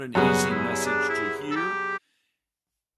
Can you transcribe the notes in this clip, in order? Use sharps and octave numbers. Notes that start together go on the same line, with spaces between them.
F#2 C#3 G3 B3 F#4
E4
D4
E4
A4
G4